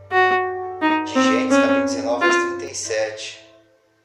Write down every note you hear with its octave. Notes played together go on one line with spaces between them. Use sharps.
F#4
D#4
C4
C#4
F4